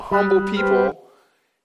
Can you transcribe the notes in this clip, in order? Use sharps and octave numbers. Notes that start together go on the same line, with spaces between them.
G3 B5 D#6 F#6
G4 B4 C5 F6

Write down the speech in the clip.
humble people.